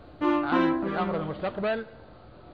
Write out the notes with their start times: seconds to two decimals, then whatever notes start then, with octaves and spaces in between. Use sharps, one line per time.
0.21 D4 F4
0.52 C4 E4
0.83 G3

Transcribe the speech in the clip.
عن الأمر المستقبل